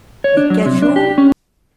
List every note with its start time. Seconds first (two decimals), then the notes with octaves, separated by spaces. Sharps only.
0.24 C#5
0.37 D4
0.50 F#3
0.66 C3
0.82 D4
0.96 G4
1.18 C#4